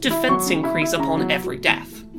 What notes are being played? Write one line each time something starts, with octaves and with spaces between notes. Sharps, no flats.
E4
F#3 C#6
C#3
E4 B5
E4
C#3 A#5
F#3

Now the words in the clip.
defense increase upon every death.